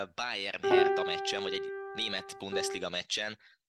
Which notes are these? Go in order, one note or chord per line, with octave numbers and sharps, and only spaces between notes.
G4
F#4
G4
G4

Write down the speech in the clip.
Bayern Hertha meccsen, vagy egy német Bundesliga meccsen